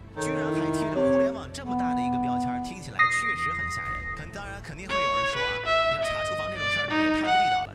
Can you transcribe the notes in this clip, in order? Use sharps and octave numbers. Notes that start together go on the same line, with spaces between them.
D#3 C#4 A4
E4
C3 C#5
B3
D#6 A#6 C7
C#5
B4
E5
D#5
D5
D#4
F#5